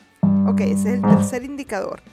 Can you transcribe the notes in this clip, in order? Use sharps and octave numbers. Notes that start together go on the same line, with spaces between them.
G2
G#2
G2